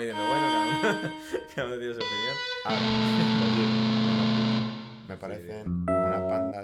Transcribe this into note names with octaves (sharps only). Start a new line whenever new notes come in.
D#4 G6
B4
B2 A3
F2
F#2 E5